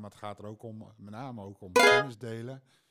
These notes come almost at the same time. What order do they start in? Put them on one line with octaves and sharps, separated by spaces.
B4 F5 G#4 D#5